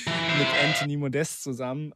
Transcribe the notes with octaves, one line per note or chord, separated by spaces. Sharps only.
E3
C5 E5
E5 F5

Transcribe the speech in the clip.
mit Anthony Modest zusammen.